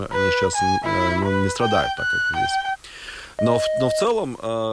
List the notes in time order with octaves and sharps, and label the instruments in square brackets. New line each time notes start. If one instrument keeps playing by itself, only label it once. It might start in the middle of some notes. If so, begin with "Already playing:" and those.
[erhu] B4
G#5
E4
B4
G5
F#6
G5
[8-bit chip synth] D#5